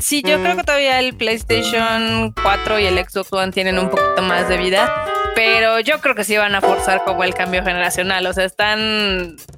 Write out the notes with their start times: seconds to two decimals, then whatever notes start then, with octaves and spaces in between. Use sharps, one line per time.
0.24 F#3
1.50 G#2 E4 A#4 C5 F5
1.65 A3 D#6
2.09 A2
2.37 A1 E4 F#4 A4 E5
2.80 E2 C#5
3.70 C3
3.97 D5
4.28 A#2 G#3 B3
4.78 D4 D#5
5.06 G4 G#4
5.45 G4
6.62 F4 G4 A4 B4 F5 F#5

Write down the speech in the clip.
sí, yo creo que todavía el PlayStation 4 y el Xbox One tienen un poquito más de vida, pero yo creo que sí van a forzar como el cambio generacional. O sea, están